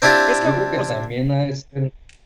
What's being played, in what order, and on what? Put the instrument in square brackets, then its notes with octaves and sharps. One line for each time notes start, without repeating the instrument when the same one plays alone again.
[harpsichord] C4 D4 E4 F4 G4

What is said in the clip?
Es que, Yo creo que también ha de, ser,